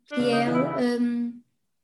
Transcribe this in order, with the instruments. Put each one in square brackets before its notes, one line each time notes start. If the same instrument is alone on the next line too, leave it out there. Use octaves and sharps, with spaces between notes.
[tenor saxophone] D4
[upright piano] C#3
[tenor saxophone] D#4
[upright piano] E3
[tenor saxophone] E4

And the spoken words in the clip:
que é um,